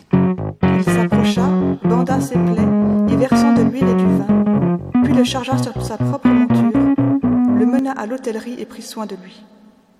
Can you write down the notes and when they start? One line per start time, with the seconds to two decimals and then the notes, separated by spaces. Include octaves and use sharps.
0.13 F#2 C#3 F#3
0.38 G#1
0.63 F#2 C#3 F#3
0.86 G#1 F3
1.12 F#2 C#3 G#3
1.36 F#1 F#3
1.61 F#2 C#3
1.84 F#1 F3
2.09 F#2 D#3
2.13 C#3
2.34 F#1 F3
2.58 F#2 C#3 G#3
2.82 F#1
3.07 F#2 C#3
3.31 F#1 A#3
3.56 F#2 C#3
3.81 F#1 F#3
4.05 F#2 C#3
4.29 F#1 G#3
4.46 G#3
4.53 F#2 C#3
4.62 F3
4.79 F#1
4.95 B3
5.02 F#2 C#3
5.11 B3
5.27 B1
5.52 B2
5.76 B1
6.00 B2
6.25 B1 B3
6.50 B2 A#3
6.74 B1 C#4
6.98 B2 C#4
7.23 A#1 B3
7.48 G#2